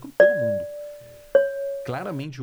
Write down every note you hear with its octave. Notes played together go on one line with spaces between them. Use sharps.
D5
C#5